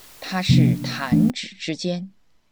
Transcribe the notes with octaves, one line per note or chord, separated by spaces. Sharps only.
C3 F3 A#3 D4
E3 A3 D4